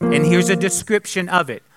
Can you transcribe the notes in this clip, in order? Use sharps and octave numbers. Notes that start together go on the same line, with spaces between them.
F3 A#3